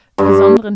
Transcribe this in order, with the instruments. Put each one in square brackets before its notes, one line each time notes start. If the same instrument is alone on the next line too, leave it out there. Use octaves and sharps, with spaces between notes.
[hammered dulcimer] G2